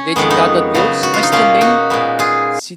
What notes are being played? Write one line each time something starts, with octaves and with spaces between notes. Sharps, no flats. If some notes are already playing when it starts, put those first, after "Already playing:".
Already playing: C#4
F2 D#3 G#3 B3
B3 D#4
C#3 F#3 B3
F#4
F4
D#4
B2 A#3 C#4 F4
D#4 F#4
A#2 G#3 B3
F4 G#4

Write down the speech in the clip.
dedicado a Deus, mas também se